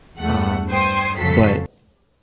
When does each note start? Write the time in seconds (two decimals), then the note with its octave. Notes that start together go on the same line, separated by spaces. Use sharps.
0.18 E2 A3 F#5
0.69 G2 C5 G5 C6 D#6 G#6
1.16 F2 C#3 F#3 A4 B6 C7